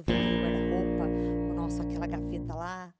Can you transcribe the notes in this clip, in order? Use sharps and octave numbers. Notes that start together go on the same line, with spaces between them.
A#1 A#2